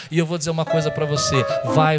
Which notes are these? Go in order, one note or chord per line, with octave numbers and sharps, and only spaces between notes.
C#4 D5 E5
D#5
G3 C#5 C#6
E5
C4 D4 E4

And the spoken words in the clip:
E eu vou dizer uma coisa para você: vai